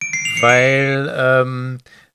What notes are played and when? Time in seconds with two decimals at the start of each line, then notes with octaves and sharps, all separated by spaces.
0.01 D7
0.13 C7
0.25 F7
0.37 C#7
0.49 D7